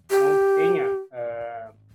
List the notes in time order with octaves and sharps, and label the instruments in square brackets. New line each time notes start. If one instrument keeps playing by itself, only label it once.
[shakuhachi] G4